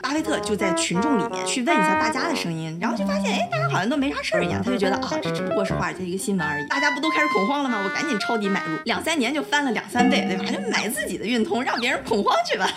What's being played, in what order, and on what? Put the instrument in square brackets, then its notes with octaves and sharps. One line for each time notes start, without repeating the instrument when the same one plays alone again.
[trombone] G#3
E4
A#3
F#3
D#4
F#2
[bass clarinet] A#3
G3
C#3
[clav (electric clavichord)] F3
G2
G3
C4
D#4
E3
F#3
E5
D2
[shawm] A5
B5
C6
D4
F5
D#4
[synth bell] G3 G#3 A#4 F#5 C#7 F7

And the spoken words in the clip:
巴菲特就在群众里面去问一下大家的声音，然后就发现，哎，大家好像都没啥事儿一样，他就觉得啊，这只不过是华尔街一个新闻而已，大家不都开始恐慌了吗？我赶紧抄底买入，两三年就翻了两三倍，对吧？就买自己的运通，让别人恐慌去吧。